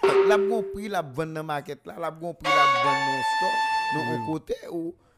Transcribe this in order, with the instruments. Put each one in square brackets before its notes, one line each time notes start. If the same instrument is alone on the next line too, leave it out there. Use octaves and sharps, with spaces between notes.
[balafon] G4
[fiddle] C#5 F#5
A5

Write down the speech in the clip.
la bon prix la vendre dans la market là, la bon prix la vendre dans le store, non au côté ou